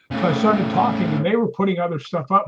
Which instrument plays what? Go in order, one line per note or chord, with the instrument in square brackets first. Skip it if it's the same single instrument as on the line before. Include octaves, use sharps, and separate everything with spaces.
[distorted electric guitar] A2 C#3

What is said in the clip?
So I started talking, and they were putting other stuff up.